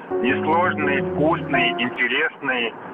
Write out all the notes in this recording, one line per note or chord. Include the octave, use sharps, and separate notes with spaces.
C#4 F#4 F#5
G#2
F#3
G#2
F#3
F2
D#3
C#4
F#3 F4 F5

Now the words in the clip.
несложный, вкусный, интересный,